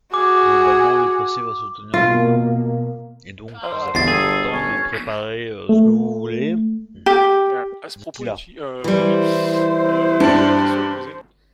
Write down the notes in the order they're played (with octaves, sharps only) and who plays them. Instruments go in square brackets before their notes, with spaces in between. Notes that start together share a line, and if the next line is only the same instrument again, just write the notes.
[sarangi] F#4 [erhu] G#4 [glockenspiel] D6
[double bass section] B2 A#3 [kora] F4
[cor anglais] C5
[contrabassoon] G1 [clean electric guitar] E2 [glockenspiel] A6 C7
[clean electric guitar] G#4 [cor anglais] A4
[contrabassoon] G1 [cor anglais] C#4
[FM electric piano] A3
[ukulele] G4
[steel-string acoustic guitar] E3 G3 [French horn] E4 [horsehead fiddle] C5
[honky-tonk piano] G2 D4 [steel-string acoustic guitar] A5